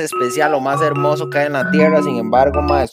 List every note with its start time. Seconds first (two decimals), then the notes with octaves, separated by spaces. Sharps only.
0.12 F#4
0.42 G5
0.74 C#3
0.96 F#4
1.33 F#6
1.62 F#3
1.79 D4
1.97 F#4
2.36 D#2
2.54 F4
2.68 G5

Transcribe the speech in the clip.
especial, lo más hermoso que hay en la tierra. Sin embargo, más